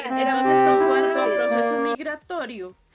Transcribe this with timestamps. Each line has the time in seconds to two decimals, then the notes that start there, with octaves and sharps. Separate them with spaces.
0.10 C4
0.45 G4
0.80 E4
1.15 D5
1.50 A#3